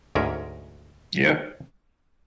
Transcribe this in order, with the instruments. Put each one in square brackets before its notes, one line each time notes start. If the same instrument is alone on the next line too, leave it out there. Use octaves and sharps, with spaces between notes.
[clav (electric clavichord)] D2 G#2 C#4 A#4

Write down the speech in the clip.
Yep.